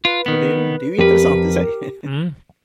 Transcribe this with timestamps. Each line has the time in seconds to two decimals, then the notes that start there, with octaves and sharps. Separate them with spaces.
0.05 F4 B4
0.26 D#3 B3
0.99 F2 G4 A#4 B4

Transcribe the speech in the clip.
Och det, det är ju intressant i sig. mm.